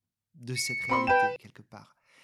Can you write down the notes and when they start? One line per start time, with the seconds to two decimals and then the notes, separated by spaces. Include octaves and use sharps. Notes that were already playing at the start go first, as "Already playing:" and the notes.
0.55 C#7
0.89 C4 B5 C6
1.07 B4 G5 E7